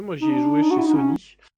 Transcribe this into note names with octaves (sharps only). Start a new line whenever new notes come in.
D#4
D4
D#4
F#4
E4
D#4
C#4